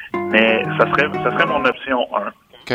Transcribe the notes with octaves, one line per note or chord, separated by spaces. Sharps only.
G2 F4
G#3
G2 F#4
D#3
G2 F4
G2
D#3 F#4
G#3
C#5
B3 C5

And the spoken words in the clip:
mais ça serait ça serait mon option 1.